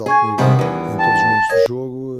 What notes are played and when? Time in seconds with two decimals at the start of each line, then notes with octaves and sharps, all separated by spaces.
0.06 G#4 G#5 C#6 G#6
0.38 G2 C3 D#3 G3 G#3 B3
0.59 E2 E3
0.99 G5 A5
1.50 A#4 C#5 D#5 G#6